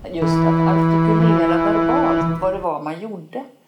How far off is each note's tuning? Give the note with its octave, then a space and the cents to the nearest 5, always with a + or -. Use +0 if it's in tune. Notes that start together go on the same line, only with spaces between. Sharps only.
E3 -5
E3 +10